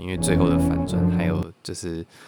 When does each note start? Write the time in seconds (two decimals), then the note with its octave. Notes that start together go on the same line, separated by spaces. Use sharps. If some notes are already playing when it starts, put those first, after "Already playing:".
0.14 F1 E2 E3 C#4
0.86 F#2 D3 F3